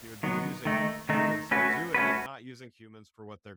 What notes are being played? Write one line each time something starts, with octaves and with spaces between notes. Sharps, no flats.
D#3 F#3 B3
D#3 A3 D#4
D#3 A3 D#4
A3 C#4 F#4 B4
A3 C#4 F#4 B4